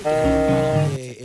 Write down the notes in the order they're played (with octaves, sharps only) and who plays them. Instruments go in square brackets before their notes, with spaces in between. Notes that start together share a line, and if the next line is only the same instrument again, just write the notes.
[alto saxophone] D#3
[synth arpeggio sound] C2 E3 C#4
C3 F#3 C#4
G#2 D3